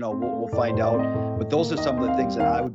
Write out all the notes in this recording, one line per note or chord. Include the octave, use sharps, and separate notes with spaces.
C4
F5
A3
A2 D5
C5
A2
D5
C4
D#5
A2
A2
A#3
D#2 D#5
C4
F5
G3
D#2 F5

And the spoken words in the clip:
know, we'll we'll find out. But those are some of the things that I would